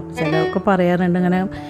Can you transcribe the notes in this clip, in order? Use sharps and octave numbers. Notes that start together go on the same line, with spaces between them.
B3
D4
F#4